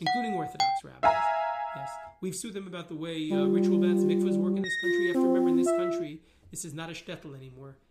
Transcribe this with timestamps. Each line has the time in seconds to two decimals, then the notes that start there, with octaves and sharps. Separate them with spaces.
0.07 F#5
0.60 G5
1.03 E5 F5 G#5 A#5
3.30 G3 F4
4.64 A#6
4.83 F4
5.15 C4 F4
5.66 E5